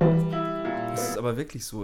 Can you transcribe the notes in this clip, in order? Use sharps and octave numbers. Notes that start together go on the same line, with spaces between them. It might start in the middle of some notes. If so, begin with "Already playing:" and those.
E3 G3
E4
A#2
B3